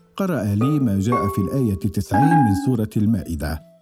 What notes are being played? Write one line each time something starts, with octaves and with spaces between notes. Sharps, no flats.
A4
G4
D4
C#4
D4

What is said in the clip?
قرأ لي ما جاء في الآية 90 من سورة المائدة: